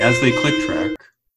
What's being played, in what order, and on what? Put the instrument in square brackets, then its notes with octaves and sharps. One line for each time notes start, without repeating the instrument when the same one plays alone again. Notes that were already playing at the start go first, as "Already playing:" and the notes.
Already playing: [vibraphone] F4 [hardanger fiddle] C5
[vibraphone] D#4 [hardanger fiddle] C5
[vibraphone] E4
A#4
B4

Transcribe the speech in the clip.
as they click track,